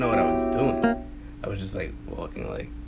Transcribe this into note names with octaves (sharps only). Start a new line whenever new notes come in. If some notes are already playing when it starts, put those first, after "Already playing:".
Already playing: E4 G4
B3 F#4 C#5 E5 G5
A#3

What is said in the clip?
know what I was doing. I was just like walking like